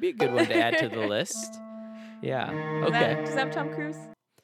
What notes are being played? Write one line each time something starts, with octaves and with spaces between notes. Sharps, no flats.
B4 G5
A3
D#3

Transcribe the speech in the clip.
be a good one to add to the list. Yeah. Does Okay. that- does that have Tom Cruise?